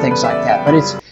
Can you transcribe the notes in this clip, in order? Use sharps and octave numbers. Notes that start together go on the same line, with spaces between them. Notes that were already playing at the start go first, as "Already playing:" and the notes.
Already playing: E2 C#3 G3 B3 A4
B4
E5
D5
G5
F#2 C#3 G3 B5